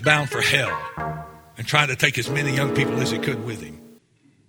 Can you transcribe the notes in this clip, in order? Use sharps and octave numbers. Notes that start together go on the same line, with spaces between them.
A5 B5 F#6
G#4
A#4 C5 C#5
D#2 A#3
D3 E3 A#3 G#4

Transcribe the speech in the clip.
bound for hell and trying to take as many young people as he could with him.